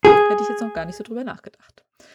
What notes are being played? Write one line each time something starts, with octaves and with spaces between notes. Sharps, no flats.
G#4